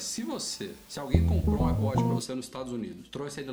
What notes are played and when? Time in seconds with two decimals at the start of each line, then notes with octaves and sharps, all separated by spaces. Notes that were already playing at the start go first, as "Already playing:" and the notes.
1.14 E2
1.43 D#2 G#3
1.58 D1 D#2 E3 B3
1.74 G#2 A3
1.94 B2 F3 F#3 A#3